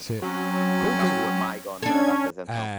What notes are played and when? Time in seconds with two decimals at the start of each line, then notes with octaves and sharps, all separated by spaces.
0.22 F#3 C4 C#4
1.83 C#4 D4 A4 G#6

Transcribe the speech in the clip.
Sì. Comunque- Cafu e Maicon rappresentano, Eh.